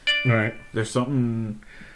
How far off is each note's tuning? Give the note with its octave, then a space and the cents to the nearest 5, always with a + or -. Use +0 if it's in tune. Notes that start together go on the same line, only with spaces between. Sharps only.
D4 +0 D5 +0